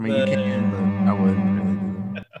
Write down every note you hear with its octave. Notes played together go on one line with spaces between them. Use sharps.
G#2 G3